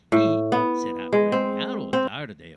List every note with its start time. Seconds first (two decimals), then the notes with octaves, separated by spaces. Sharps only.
0.12 A2
0.52 B3
1.13 G#3
1.32 C4
1.93 C4